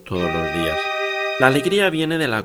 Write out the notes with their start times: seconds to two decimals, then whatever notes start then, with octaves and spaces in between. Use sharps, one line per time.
0.16 G4 D#5 D#6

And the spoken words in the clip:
todos los días. La alegría viene de la